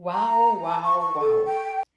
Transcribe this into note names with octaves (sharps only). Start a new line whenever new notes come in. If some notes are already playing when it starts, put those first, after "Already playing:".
A#5
A5
C#6
C#6
A4
G5